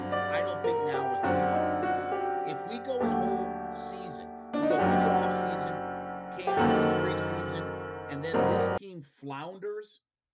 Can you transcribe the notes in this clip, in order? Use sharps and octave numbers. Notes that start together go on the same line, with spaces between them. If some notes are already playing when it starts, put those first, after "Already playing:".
Already playing: G2 D3 F#3 C4
D5
A#4
G4
F#2 D3 F#3 C4 F#4
D#4
F#4
G4
D#2 D3 F#3 A3 G4
D4
D#4
F#4
F#1 F#2 D3 F#3 G4
G4
F#1 F#2 D#3 F#3 A#3 A4
A1 G2 F#3 C4 A#4
A#4